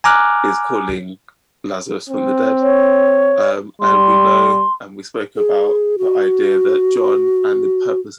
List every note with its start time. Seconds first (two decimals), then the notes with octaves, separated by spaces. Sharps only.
0.04 G#5 A#5 D6 F6 F#6
2.09 C4
2.62 C#5
3.81 G3 C6
5.36 G#4
5.98 F#4